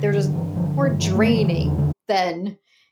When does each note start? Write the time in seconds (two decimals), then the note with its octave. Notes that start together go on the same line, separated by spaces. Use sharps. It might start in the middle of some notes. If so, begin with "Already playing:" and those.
Already playing: D3
0.12 E3
0.24 G2
0.34 E3
0.56 D3 F3
0.78 E3
0.88 G2
0.99 E3
1.15 A3
1.21 D3 G3
1.35 F3
1.43 E3
1.54 E2
1.64 D3
1.78 D3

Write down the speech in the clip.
they're just more draining than